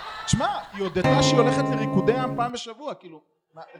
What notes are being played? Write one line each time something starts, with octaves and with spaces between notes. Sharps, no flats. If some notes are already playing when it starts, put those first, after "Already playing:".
C#2 D3 C4